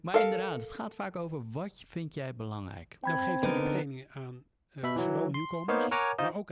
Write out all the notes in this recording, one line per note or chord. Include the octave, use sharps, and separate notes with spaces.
A4 A#4 F5
C4 G5 B5 G#6
D3 B3 D#4 A#4
B2 E5 B5
E3 F#3
C6
A#3 B3 D#4 C5 C#5 F5
A#4 C#5 F#5 G#5 A#5 D6
D#4 F4 C5 D#5